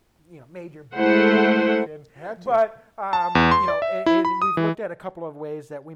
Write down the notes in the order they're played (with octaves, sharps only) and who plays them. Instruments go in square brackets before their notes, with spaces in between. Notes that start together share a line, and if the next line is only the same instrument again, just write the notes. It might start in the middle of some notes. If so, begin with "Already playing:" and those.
[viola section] G#3 A3 E4 C5 F#5
[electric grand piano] A5
E2
C6
D5
E5
E4
B5
D#6
E3